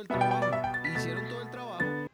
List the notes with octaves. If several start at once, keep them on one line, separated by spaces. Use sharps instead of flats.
B2 G3 B3 E5
G5
G5
D5
E5
G5
A6
B6
B2 A3 A6
A6
D3 B3 A6